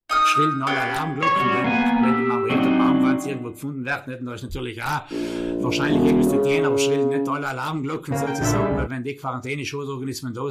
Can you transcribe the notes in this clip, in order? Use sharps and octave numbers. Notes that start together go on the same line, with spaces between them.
D#4 D#6 F6
C#4 F4 G4 B4
C#5
G3 C#4 F#4
A#3 B3 G#5
G4 E6
F#3 C4 D4 D#4 F#4
A#1
E1
C#3
C#3 A#3
G5
A#1 D3 A3 A4 E5
G3 G#3 E4
C#2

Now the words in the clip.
schrillen alle Alarmglocken, wenn, wenn die marmorierte Baumwanze irgendwo gefunden wird. Nicht? Und da ist natürlich auch wahrscheinlich etwas zu tun, aber schrillen nicht alle Alarmglocken sozusagen, weil wenn die Quarantäne-Schutzorganismen da